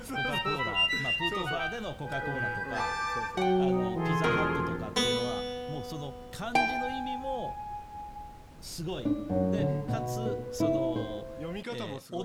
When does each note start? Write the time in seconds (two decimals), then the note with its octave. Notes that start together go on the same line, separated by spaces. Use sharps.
0.14 G5
0.32 A#5
0.45 E6
0.58 B5
0.75 F7
0.89 B6
1.06 F7
1.20 A#5
1.33 D#6
1.45 F#5
1.59 G5
2.04 B4 G#5 G6
2.73 A5 D6
3.37 F#3 F#5 G5
3.73 D#4 A#5 D#6
3.95 E3 G#4 A4 C6
4.24 E1 D#3 F3 A#4
4.96 B3
6.55 G5 G#5
9.05 D4
9.29 F#2
9.58 D3
9.88 B2
10.26 B4
10.60 E4
10.96 C5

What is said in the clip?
コカ・コーラまあプートファーでのコカ・コーラとかピザハットとかっていうのは、もうその漢字の意味もすごいで、かつその読み方もすごい。